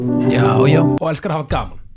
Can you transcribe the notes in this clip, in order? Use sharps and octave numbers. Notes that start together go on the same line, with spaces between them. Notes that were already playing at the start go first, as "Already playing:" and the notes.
Already playing: B2
D4
C3
G3
C3
D4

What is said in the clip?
Já, já, og, og elskar að hafa gaman.